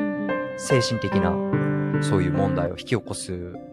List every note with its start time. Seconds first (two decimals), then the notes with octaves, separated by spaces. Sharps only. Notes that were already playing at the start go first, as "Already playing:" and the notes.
Already playing: D4
0.29 C5
0.70 C5
1.12 G3
1.53 D3
1.94 D3
2.34 C4